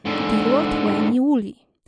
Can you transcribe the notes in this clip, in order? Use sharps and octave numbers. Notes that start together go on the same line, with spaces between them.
G#2 D3